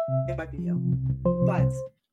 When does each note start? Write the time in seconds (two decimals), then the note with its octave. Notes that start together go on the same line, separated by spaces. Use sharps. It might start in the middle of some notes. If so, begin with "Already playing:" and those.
Already playing: E5
0.08 C3
0.25 C2
0.42 C2
0.58 F3
0.76 C3
0.92 C2
1.09 C2
1.25 F3 C5
1.42 C3
1.58 C2